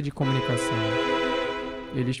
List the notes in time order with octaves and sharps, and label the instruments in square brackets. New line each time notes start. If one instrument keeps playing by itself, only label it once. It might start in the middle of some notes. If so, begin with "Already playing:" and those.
[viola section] C4 E4 G#4 B4